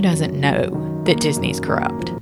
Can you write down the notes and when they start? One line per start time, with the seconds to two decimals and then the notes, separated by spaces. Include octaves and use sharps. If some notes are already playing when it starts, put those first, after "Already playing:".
Already playing: F#2 D#3 F#3
0.12 F#2
0.43 F#3
0.74 D#3
1.06 A#3
1.36 F#2
1.68 A#3
1.99 F3